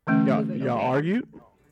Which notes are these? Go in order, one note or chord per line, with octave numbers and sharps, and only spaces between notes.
D3 E3 A3 C#4